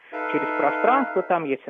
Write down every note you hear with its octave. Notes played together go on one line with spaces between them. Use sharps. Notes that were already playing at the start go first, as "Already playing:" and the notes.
D#4 A4 B4 E5 F5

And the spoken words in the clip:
через пространство там, если